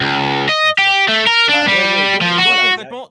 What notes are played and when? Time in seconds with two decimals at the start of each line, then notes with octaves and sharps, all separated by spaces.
0.01 C#2
0.49 D#5
0.78 G4
1.08 A3
1.27 A#4
1.48 D4
1.67 G3
2.21 F3
2.39 F#4